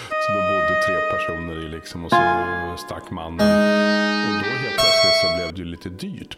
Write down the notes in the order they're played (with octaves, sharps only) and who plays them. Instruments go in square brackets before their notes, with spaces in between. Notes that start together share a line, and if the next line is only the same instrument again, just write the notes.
[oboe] D#5
[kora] F4 [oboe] G#5
[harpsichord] G#3 [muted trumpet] D#4
[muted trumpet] G4
[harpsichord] E5 [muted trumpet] C#6